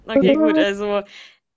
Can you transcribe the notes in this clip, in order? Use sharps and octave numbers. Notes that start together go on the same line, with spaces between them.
C#4
F#3
C#4
D#4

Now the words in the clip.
okay, gut. Also,